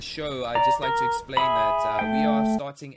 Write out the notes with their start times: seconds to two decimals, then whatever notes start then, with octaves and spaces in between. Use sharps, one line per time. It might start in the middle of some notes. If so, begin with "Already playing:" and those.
0.55 D5 A#5
0.83 A#4
1.37 G#4 E5 B5
1.99 A3 G5